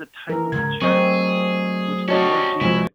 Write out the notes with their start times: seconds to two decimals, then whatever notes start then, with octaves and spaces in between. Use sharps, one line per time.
0.30 E3 A#4
0.52 C#2 G#2 C#3 G#6
0.82 F#3 A3 C4 G#4 D#5 C#6
2.09 G3 C#4 F#4 C#5 D#5 A5
2.61 C2 F3 G#3 E4 G#5